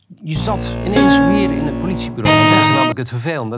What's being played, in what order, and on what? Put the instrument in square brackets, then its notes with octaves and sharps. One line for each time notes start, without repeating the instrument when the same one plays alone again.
[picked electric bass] A#1
[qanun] C#4
[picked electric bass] A2 D#3 A3 [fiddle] D#4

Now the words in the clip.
je zat ineens weer in het politiebureau. Want dat is namelijk het vervelende.